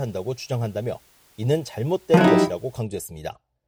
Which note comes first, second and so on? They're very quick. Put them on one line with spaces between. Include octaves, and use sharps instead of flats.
F3 F#3 E4 D#4 G4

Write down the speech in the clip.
한다고 주장한다며 이는 잘못된 것이라고 강조했습니다.